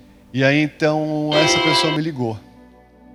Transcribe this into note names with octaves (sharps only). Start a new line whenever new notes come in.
E4 F4 G4 C5